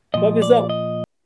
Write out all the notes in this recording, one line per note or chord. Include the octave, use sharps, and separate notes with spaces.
A#2 F3 D#5
D5
D#5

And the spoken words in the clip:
com a visão.